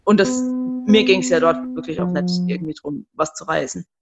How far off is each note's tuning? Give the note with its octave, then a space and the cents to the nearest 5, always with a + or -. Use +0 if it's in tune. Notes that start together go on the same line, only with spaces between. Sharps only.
B3 +45
B3 +45
F3 +40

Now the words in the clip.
Und das, mir ging es ja dort wirklich auch nicht irgendwie drum, was zu reißen.